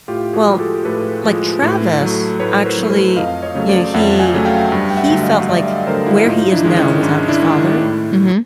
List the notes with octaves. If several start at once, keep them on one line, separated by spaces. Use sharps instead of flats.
A2 F4 G4
F#4 G#4
F3 G#3
G4 A4
A2 A4 B4
F3 G#3
A2
F#3 A3
A2 B4 C#5
A#4 C5
F#3 A3
B4 C#5
F2 D#5 F5
C#5 D#5
C#3 F#3 A3
C5 D5
F2 E5 F#5
F#5 G#5
C#3 F#3 A3
F5 G5
G2
G5
E5 F#5
D3 F#3 A3
D#5 F5
G2 D5 E5
D#5 F5
D3 F#3 A3 A#4 C5
E4 F#4
G#2 D#4 F4
D4 E4
D#3 G#3
C#4 D#4
G#2 D4 E4
D4 E4
D#3 G#3
A2